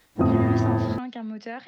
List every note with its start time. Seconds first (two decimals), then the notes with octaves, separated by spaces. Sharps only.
0.18 G1 F2 A2 D#6